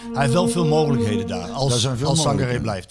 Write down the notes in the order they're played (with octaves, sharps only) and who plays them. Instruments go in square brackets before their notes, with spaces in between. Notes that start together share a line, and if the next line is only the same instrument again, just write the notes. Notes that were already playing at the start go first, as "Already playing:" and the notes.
Already playing: [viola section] A#3